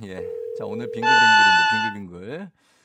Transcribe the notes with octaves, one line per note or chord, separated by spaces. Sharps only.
A5 F#6